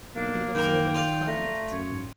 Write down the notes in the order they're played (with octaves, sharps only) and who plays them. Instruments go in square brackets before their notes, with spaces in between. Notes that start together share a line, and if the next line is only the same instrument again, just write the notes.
[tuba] B1 [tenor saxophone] A#3 [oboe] D4
[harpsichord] F#2 A#4 [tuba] D#3 [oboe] G5
[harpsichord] F4 D5 F5
[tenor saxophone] A3 [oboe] A#5
[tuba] F#2 [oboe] C#5